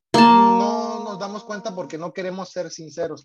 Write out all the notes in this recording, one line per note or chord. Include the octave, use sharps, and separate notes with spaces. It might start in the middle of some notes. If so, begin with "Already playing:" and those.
A#3 A5